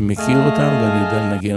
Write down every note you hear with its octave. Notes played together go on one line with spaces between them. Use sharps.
A3 G#4 D#5 F5 G#5 A5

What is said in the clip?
מכיר אותם ואני יודע לנגן